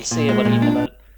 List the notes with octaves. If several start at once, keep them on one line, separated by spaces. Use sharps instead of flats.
A#2
G#3
A#2
D4